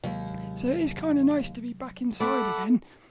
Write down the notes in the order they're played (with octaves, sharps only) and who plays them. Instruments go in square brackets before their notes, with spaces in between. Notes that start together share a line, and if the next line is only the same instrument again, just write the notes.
[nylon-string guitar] D#2 [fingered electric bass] C3 F#3 G#3
[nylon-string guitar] A3 [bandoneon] A4 F#5 B5 [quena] D6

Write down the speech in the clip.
So it is kind of nice to be back inside again.